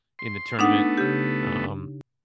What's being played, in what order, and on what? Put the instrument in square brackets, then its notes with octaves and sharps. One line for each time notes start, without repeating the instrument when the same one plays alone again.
[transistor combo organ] C6
[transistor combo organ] A3 B3 [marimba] D4 D#4 F#5
[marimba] C#3 G4